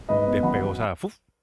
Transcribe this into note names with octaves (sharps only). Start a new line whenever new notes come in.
G#2 B4 D#5
B3
F#3 F#5 B5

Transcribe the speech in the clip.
despegó, o sea, ¡fuf!